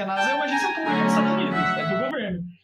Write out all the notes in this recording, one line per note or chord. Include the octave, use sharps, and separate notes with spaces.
G5 A5
G#5 A#5
D3 F#3 A3 C#4 G#5 A#5
E5 F#5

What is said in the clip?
a NASA é uma agência pública dos Estados Unidos, é do governo.